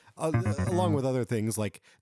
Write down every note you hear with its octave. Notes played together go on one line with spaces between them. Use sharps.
A#2
G#2
F#2
A#2
G#2